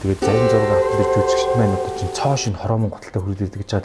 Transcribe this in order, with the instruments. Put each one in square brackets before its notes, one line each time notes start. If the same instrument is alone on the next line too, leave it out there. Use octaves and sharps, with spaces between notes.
[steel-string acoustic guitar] F#4 G4 A4 [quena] C5